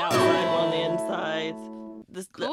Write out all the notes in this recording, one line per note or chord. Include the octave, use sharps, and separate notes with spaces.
A3 E4 F#4 C#5 E5 A5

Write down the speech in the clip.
outside, one on the oh. inside. This, Cool.